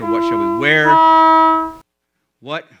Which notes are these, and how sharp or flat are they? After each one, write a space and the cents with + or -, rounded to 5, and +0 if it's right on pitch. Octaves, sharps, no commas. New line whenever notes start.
E4 +40
E4 -40